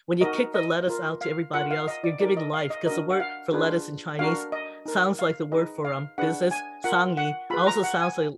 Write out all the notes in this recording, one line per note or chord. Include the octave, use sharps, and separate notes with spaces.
D#4 F#4 A#4 D#5
D#5
F4 A#4
F5
F4 A#4 F#5
F5
D#5
D5
D#4 A#4 D5
D#5
F5
D#5
D4 F#4 A#4 D#5
F#5
F5
D4 F4 G#4 B4
D4 F#4 A#4 F5
D#5
D#4 A#4
F5
D#4 G#4 B4 D#5
F5
D4 G#4 B4 F#5
G#5
F4 A#4 F#5
F#5
F4 G#4 B4 B5
A#5
F#5
G#5